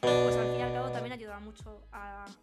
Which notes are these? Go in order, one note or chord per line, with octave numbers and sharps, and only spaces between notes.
B2 D4